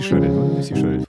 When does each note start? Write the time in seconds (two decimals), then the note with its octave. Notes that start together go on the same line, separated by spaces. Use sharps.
0.11 C#2 C#3 F3 G#3
0.72 C2 C3 D#3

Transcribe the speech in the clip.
всі шарять, вони не всі шарять.